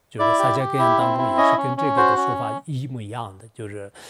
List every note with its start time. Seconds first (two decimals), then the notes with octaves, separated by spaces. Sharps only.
0.19 E4 D5
0.39 G4
0.60 G4
0.79 E4
0.99 C4
1.18 E4
1.37 C#4 D#5
1.58 C#4
1.77 C#4
1.97 F#4 C5
2.17 C#4